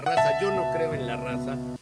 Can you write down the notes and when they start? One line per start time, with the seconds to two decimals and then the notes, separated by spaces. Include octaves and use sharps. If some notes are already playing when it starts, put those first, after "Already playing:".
0.06 F#5
0.17 C#2 E5 A5
0.54 B2 B3 F#4
0.92 C#2
1.30 B2 B3 F#4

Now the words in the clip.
raza. Yo no creo en la raza,